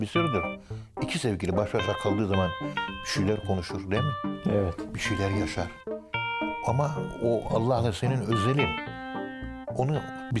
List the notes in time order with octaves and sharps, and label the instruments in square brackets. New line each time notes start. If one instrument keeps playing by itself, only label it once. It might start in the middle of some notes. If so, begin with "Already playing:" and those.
[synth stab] A2 [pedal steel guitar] D5
[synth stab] G3 C4 D#4
A2
G3 C4 D#4
A2
G3 C4 D#4
[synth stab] A2 [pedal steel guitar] C5
[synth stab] G3 C4 D#4
[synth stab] G2 [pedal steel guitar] C5
[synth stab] D3 G3 D4
[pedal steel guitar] A#4
[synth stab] G2 [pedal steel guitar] C5
[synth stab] D3 G3 D4
G2
D3 G3 D4
[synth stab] G2 [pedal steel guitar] D5
[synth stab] D3 G3 D4
A#2
A3 D#4
[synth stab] A#2 [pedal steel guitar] C5
[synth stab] A3 D#4
A#2
A3 D#4
[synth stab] A#2 [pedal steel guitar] A#4
[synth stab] A3 D#4
F#2
D3 F#3 A#3
F#2
D3 F#3 A#3
F#2
D3 F#3 A#3
[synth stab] F#2 [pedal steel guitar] D5
[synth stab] D3 F#3 A#3 [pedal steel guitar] A4
[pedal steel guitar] D4
[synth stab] A#1 [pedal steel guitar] C4
[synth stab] A#2 G3 D4
A#1
A#2 G3 D4
[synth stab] A#1 [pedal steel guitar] C4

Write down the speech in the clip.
bir sırdır. İki sevgili baş başa kaldığı zaman bir şeyler konuşur değil mi? Evet. Bir şeyler yaşar. Ama o Allah'la senin özelin. Onu bir